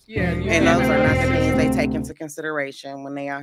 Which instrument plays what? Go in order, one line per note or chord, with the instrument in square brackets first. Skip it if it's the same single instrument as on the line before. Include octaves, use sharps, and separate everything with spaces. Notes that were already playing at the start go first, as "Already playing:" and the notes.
[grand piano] E1 [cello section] F3
[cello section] A3
[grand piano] D2 C3
[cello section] C4
[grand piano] E1
D2 C3